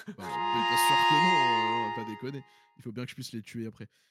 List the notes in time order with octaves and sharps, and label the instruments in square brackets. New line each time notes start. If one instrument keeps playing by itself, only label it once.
[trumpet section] F4 G#4 A#5